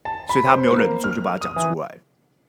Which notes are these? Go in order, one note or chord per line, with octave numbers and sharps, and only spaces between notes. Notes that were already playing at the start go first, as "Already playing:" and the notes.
A5
B5
C5
A#3
F6
D#6
E3